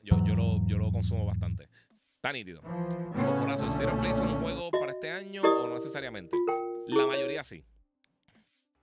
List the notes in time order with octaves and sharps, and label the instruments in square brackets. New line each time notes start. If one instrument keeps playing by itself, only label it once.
[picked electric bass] E2 G#2 E3 F#3
[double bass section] E3 F3
A2 C#3 B3 C#4
B1 A#2 D3 A3 C#4
[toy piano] F#4 D#5 E5
E4 G4 A#4 D5 D#5 D#6
F4
A#4 G5
E4 G#4
C#5